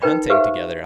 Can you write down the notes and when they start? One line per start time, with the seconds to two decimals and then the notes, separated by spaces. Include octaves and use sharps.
0.02 D#4 A#4 B4 G5 B5
0.29 F#4 G4 B4 C5 E5 F5